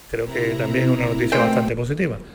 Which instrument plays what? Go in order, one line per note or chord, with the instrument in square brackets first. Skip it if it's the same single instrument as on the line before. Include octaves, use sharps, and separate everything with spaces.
[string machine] C3 E4 A#5
[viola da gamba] B2 A3 [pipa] C4 G5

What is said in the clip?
Creo que también es una noticia bastante positiva.